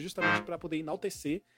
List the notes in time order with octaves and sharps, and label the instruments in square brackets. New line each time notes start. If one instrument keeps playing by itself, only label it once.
[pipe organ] G#2 F3 C5